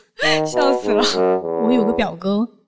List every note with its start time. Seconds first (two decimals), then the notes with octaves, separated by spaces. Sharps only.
0.24 D#3
0.53 B2
0.83 G#2
1.13 F#2
1.43 E2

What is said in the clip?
笑死了。我有个表哥，